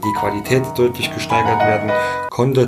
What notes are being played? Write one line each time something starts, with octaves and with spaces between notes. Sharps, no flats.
B5
F#1 F#5 A#5
F#2 D#3
F#1
F#2 D#3
F#1 G#5 B5
F#5 A#5
F#2 D#3 D#5 F#5
F#1 B4 D#5